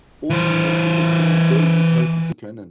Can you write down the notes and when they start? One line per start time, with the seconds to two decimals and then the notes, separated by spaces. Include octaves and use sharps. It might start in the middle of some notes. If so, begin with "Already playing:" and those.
0.30 E3 C5